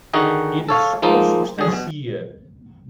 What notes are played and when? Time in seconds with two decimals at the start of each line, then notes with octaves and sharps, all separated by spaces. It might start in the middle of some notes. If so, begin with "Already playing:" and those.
0.13 D3 D#3 D#4 F#4 G#4
0.69 A4 C#5 F5
1.02 F3 G#3 A#3 D#4
1.59 D3 G#4
1.72 B2